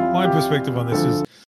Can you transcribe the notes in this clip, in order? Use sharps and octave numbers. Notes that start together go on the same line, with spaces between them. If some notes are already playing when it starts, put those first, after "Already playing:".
Already playing: F2 E3 G3 E4 F4
G4
D2 D3 F3 A4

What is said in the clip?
My perspective on this is,